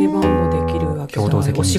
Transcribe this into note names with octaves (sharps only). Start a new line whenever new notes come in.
E2